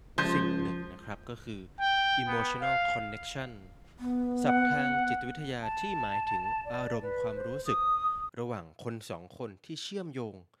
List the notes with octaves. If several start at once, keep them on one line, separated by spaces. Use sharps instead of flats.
C#2 F3 C6 G6 G7
G5
B3
F5
B3
F#5
A5
D5
B4
C5
D#6